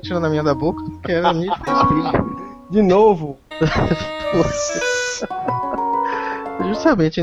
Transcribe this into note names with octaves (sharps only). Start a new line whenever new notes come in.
F2 D#4
B3 C#4 G5
D#4
D5
E4
B4
F#4
B5
C#4
A#4
B4
A4
A5
F5
F4
D#5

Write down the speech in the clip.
tirando a minha da boca, que era Need for Speed. De novo, Justamente,